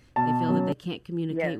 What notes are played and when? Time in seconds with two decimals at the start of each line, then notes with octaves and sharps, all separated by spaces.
0.16 B2 A5
0.49 F#3 C#4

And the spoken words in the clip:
They feel that they can't communicate yes.